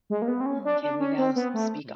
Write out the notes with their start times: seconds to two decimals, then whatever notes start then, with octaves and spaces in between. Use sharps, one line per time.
0.10 G#3
0.22 A#3
0.28 B3
0.41 C4
0.46 C#4
0.65 D4
0.82 D4
1.00 C#4
1.18 C4
1.36 B3
1.54 A3